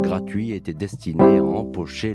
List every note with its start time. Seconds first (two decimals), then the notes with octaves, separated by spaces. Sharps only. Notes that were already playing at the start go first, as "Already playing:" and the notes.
Already playing: G3 C4 G4
1.19 G3 C4 E4 G4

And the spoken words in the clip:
gratuit était destiné à empocher